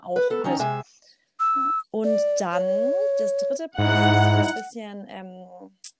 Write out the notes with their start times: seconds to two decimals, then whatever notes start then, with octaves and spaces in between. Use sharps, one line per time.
0.16 B4
0.30 B3 A4
0.44 D#3 C#4 D#4
0.59 C3 G#3 E5 G#5
1.40 E6
2.04 D5
2.53 C#5
3.78 G#2 D#4 E4 F#5